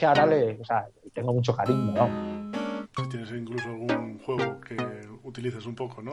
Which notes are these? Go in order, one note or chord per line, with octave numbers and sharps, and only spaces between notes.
C3 G#3 F#4 D#5 F#5 A#5
G#3 E6
F2 F#3 D#4
A#3 C#4 D4
C3 C#6
G#5 G#6
C#4 D#4 G4 B4
C3 G4 A#4 F5
B2 D#5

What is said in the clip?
que ahora le, o sea, tengo mucho cariño, ¿no? Si tienes incluso algún juego que utilices un poco, ¿no?